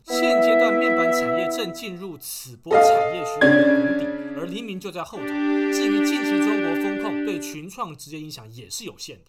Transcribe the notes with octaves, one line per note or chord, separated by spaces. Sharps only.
B3 E4 E5
A4 D#5 F5
C#3 C#4 D4 D5 G#6
D4 G4